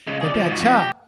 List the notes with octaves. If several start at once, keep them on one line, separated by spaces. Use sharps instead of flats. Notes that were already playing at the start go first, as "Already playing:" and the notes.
C#3 G#3
G#4 D5
F3
G#2 F#4
F2
G4